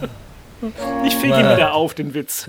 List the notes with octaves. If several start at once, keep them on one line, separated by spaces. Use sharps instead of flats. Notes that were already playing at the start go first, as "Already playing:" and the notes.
A#2 A#3 C#4 C#5
C#5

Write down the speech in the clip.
Ich fege ihn Mann. wieder auf, den Witz.